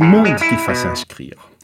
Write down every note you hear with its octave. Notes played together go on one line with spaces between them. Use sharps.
G#2
G#3
E4
B2